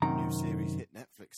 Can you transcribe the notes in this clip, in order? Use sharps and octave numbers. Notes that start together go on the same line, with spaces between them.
F#2 C3 D#3 A#5